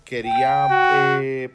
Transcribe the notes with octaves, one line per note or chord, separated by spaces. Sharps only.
G5
F#4